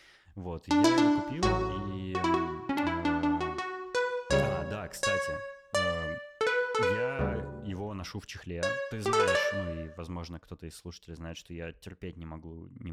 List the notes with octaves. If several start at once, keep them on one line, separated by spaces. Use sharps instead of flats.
D4
E4
D4
A1 A2 F#3 F#4
F#4
E4
F#4
C#4
D4
E4
D4
D4
F#4
F#4
B4
C#2 C#3 G3 C#5
C#5
D5
A4
B4
A4
B4
D2 C#3 G3
C#5
G4
A4
B4
C#5
D5